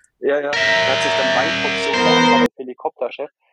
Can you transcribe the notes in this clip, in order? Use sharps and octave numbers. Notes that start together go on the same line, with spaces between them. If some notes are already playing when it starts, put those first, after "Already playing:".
A#4 E5
E3 B3 A#4 C5